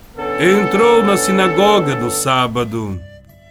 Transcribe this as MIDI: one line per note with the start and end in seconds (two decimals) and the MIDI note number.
0.17 2.26 50
0.17 2.26 59
0.17 2.26 61
0.17 2.26 69